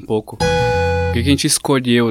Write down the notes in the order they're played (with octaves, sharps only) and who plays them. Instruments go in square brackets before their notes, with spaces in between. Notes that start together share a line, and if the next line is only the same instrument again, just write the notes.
[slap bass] F1 E2 E3 [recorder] B4 [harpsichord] G#5
[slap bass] A#1 A#2 E3
F2 C#3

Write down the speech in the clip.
pouco, por que, que a gente escolheu,